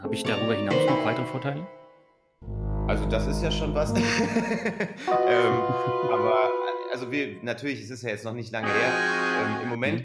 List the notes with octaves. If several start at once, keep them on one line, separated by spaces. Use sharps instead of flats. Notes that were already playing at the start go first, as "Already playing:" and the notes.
A3 C4
B2 C#5 D5 A#5
D#3 A#3 F#4 B4 C5
E4 F#4 G5 B5
G#1
A#3
F4 F#4 B4 D#5
F3 G#3 C4 D#4 F#4 D#5 G#5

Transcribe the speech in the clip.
Habe ich darüber hinaus noch weitere Vorteile? Also das ist ja schon was. ähm, aber also wir natürlich, es ist ja jetzt noch nicht lange her. Ähm, Im Moment mhm.